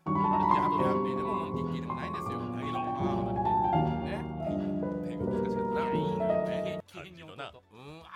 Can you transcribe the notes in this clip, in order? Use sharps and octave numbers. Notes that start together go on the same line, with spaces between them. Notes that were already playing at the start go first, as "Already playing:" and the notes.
G2 D#3 F#3 C#6
B5
A5
A#5
B5
C6
B5
B2 G3 C4 C#6
C#6
B5
C6
C#6
E2 B2 G#3 B3
C6
C#6
D6
A#2 F#3 B3 D6
C#6
G5
G5
C2 A#2 F#3
G#5
A5
G5
D#2 D#3 F#3 A#3 F5
E5
G2 D3 F3 D#5
B4
C2 B2 G3 A#3 A#4
B4
A#4
A#4
A#4
F#2 D#3 F#3 A3
E5
D#5